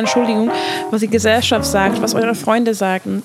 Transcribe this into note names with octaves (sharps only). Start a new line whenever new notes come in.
C5 D#5 E5 G5 A5 A#5
D#4 F4 G4 F#5 A#5
F#2
D#2 C#4 C#5 D5
G3 G#3 A#3 B3 E4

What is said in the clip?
Entschuldigung, was die Gesellschaft sagt, was eure Freunde sagen.